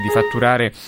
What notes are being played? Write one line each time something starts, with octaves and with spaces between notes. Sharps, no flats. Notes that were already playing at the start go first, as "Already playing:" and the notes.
Already playing: A#5
G#4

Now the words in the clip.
di fatturare